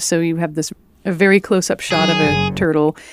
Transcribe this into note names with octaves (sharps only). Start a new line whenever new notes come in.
D#3 F#3 G#4
F#1 F#2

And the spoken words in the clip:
So you have this a very close up shot of a turtle,